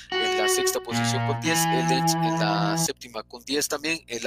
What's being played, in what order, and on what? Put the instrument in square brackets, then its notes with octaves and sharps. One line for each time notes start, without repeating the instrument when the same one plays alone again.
[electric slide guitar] F#4
A#2
E3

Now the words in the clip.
en la sexta posición con 10, el Lens en la séptima con 10 también, el